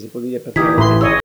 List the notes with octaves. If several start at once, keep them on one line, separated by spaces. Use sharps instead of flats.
E3 D#4 G4 D#6 G#6 B6
A1 E4 B4 A#5 C6
G#4 C#5 D#5 E6